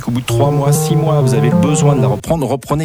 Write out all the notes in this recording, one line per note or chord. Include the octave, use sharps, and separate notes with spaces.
A#2
D3
D3
D#3
D3
D3
C3
D3
F3
D#3
D3
C3